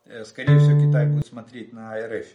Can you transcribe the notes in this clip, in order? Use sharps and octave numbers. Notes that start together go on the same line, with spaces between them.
D3 A6